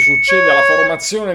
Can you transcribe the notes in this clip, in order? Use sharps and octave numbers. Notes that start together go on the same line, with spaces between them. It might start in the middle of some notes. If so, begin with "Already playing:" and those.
Already playing: C#7
C#5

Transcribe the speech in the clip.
succede alla formazione